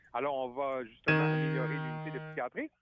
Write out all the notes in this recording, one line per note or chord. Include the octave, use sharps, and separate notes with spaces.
D#3 G#6 D#7 E7